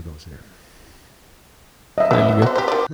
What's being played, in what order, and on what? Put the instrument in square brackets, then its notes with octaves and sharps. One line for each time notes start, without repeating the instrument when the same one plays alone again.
[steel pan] D#5 E5
[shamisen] B3 C#4 [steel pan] E6
[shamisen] F#4 C5
G4 C5
D#3 D5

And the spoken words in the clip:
edasi. selge.